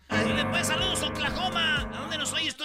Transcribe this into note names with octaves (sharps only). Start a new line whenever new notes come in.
G1 G#2 A3 C5 C#7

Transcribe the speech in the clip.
Vale, pues saludos, Oklahoma. ¿A dónde nos oyes tú?